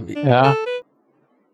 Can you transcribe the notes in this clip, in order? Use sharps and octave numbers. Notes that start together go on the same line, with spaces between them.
D4
B3
A4
B4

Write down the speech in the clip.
Ja.